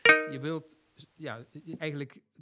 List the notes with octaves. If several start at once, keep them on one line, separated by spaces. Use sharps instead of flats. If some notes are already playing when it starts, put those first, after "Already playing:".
D#4 A#4